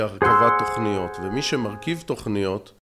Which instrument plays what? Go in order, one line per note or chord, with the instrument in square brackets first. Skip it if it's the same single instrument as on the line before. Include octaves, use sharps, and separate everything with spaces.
[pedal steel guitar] G#4 C5 F#5 C6 E6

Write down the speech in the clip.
הרכבת תוכניות. ומי שמרכיב תוכניות,